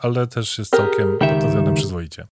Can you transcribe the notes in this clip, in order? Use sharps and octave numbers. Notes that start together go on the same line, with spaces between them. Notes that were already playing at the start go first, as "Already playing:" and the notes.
G4 G#4 A#4
C#2 D#3 G4 E5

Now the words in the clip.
ale też jest całkiem pod tym względem przyzwoicie.